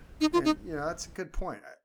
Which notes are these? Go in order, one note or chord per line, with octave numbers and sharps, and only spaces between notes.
D#4
F4
D#4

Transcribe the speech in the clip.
And, you know, that's a good point.